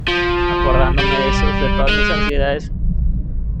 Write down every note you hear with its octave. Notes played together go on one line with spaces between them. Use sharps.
F3
G3
G#3